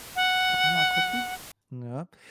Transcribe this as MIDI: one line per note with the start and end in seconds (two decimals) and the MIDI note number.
0.16 1.34 78